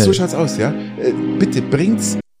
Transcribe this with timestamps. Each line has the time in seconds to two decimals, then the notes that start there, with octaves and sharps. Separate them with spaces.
0.10 B2 G#3 C4 D#4
0.92 B2 G3 C4 D#4
1.75 G#2 F3 G#3 B3 D4